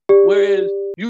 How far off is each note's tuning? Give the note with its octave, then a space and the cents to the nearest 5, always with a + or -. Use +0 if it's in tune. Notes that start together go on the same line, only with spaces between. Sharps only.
G4 +20 D5 +0